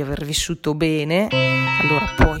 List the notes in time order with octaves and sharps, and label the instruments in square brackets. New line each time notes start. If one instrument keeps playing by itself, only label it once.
[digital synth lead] C3 [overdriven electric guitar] E4
[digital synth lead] A#5
F#6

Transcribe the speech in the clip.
aver vissuto bene, allora puoi